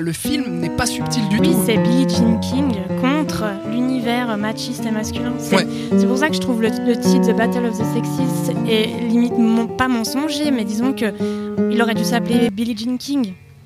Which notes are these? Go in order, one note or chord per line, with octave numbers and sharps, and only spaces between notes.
B3
D#4
D#3
F#3
F3
F#2
F3
F3
E4
D3
C4
D3
A#3
D3
A#3
G3
F#3
B3
F#3
F#3
D3
F3
A#3
F3
G4
G4
D4
A#3
G#3
G#3
G#3
F3
B3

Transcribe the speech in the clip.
Le film n'est pas subtil du oui, tout. c'est Billie Jean King contre l'univers machiste et masculin. C'est Ouais. pour ça que je trouve le, le titre The Battle of the Sexes est limite mon- pas mensonger, mais disons que il aurait dû s'appeler Billie Jean King.